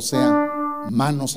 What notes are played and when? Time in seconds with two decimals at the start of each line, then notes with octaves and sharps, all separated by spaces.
0.13 D4